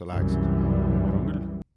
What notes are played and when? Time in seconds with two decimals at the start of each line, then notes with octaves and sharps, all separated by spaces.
0.10 C2 F#2 E3 G3